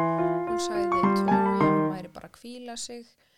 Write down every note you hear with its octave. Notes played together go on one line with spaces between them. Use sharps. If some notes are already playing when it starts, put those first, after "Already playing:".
Already playing: E3 C6
F4
F4
F4
C#6
G3 C6
G#5
G3 A5
B5
D#3 C6